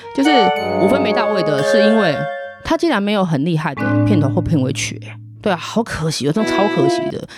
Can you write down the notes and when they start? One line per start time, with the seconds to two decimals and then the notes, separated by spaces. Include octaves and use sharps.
0.03 A#4
0.25 A4 D5 F#5
0.56 G2 F#3 G#3 C#7
1.10 C#5
1.58 C#5 F5 G6 A6
3.77 A2 G#3 C4 D4 D5 F#6
6.38 B2 E4
6.74 F4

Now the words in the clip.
就是五分没到位的，是因为。他竟然没有很厉害的片头或片尾曲，对啊，好可惜哦，真的超可惜的。